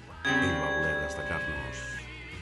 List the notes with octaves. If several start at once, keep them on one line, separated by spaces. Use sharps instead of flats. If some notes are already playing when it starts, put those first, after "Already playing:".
C#3 G3 C4 G#6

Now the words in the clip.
ell va voler destacar-nos